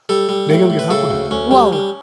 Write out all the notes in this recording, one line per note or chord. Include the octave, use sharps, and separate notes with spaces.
G3 A4
G3
A2
A2
B4
C#3 A4
D2
D2 C#4
G3
G3